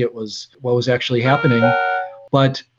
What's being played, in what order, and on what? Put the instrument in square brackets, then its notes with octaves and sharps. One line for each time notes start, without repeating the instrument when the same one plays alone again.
[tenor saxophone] A#4
[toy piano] C#5 G5 A5 [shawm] F#5